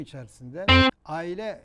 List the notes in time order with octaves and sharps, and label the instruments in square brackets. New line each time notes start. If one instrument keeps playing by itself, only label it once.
[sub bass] F2 [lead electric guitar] C4